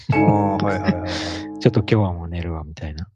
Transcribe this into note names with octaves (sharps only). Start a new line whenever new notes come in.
G#1 D3 A4 G#5 C#7 E7